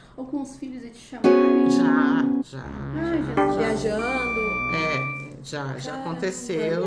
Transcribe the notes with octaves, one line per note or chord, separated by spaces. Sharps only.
B3 C#4 F#4 G#4 C5 C#5
C#2
B1 D4 G4
D6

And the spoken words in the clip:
ou com os filhos e te chamarem? Já, já. Ai, já, já. viajando. É, já, já Caramba, aconteceu.